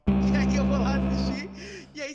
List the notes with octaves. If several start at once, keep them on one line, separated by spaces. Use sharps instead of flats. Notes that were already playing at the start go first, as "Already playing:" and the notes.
C#2 G3